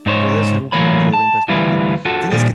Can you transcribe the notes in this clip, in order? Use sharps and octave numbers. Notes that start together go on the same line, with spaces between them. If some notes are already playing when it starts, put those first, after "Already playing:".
G#2 D#4 C5 C#5
A2 E3 F#3 A#3 C#5 B5
A5
D2 E3 G3 E4 F4 B4
F4 F#4 A4
A#2 D#3 F3 G3